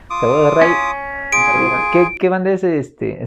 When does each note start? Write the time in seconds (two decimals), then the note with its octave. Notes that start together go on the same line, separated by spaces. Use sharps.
0.10 F4 D6 D#6
0.61 C#4
1.32 F4 G#4 G#5 D7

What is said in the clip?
Saludos, Rey. Un saludo, Ray. ¿Qué, ¿Qué banda es este?